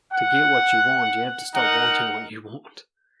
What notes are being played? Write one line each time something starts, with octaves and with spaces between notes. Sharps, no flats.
F#5
D#4 A#4 F#5